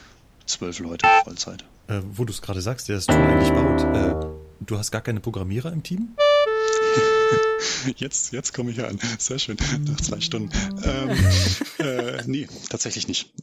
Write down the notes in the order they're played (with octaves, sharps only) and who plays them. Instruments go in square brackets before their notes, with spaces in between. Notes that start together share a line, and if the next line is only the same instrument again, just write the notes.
[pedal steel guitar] A4 [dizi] G5
[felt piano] D#2 [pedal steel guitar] C4 D4 E4
[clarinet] D5
A4
[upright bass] D3
E3
G3
D4
F#2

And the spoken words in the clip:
zwölf Leute Vollzeit. Äh, wo du es gerade sagst, der das Tool eigentlich baut, äh, du hast gar keine Programmierer im Team? jetzt, jetzt komme ich an. Sehr schön. Nach zwei Stunden. Ähm, äh, nee, tatsächlich nicht.